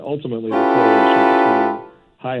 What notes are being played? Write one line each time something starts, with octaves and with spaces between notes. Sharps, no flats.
C#4 E4 F4 G4 A4 B4